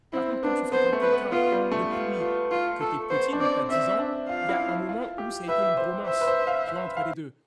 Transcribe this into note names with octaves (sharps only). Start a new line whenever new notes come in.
C4 E4
B3 D4
B3 C5
A3
B4
B3
B3 F4
G3
A3
F4
F4
F4
A4
B3 C5
D4
C4 D5
C4 E5
D4
F4 F5
E4
E4
F4
G4
B4 E5
C5
C5 E5
B4
C5
F5
E5
F5